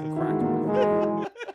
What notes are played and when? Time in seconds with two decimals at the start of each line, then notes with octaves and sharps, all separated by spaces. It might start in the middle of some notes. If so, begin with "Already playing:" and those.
Already playing: D#3 D#4
0.16 E3 E4 F#4
0.28 G#3
0.40 A#2 A#3
0.64 F#3 G#3
0.89 E3